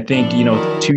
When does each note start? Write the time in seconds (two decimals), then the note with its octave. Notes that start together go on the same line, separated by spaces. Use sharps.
0.12 A2 F3 D4 A4
0.49 D#3 F#3 E4 A#4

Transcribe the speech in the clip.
think, you know, two